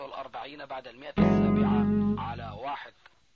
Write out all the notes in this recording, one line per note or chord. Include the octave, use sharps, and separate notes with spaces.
G1 E3 F#3 G#3